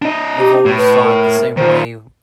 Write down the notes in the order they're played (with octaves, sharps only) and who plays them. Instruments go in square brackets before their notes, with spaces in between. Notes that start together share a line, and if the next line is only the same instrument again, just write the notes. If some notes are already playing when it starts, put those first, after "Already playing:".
[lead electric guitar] D4 D#5
[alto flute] G4
[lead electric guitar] A2
[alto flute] B4
A#4
[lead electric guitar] D#3 F4 [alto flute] C5